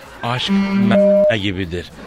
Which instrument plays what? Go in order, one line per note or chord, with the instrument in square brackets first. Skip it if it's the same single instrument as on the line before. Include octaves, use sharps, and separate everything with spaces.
[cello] G3